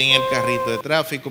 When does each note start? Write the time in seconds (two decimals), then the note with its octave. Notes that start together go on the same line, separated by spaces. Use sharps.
0.11 C5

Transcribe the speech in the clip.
en el carrito de tráfico,